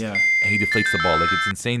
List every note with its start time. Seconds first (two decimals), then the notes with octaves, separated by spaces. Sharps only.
0.15 C7
0.72 A6
0.86 G6
1.00 E6
1.14 E6
1.28 G6